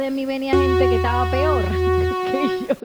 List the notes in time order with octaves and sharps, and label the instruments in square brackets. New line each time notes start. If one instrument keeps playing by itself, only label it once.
[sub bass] E2 [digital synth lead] F#4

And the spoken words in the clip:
de mí venía gente que estaba peor que yo,